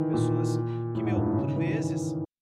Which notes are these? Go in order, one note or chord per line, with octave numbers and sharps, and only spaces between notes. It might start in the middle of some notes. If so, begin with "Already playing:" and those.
Already playing: D#3 E3
A#2
A2
G#2
G2
A2
C#3
D#3
E3
D#3